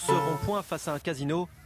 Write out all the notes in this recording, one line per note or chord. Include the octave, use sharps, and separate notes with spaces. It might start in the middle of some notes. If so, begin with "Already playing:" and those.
Already playing: F3
C#3 A4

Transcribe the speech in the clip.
ce rond-point face à un casino,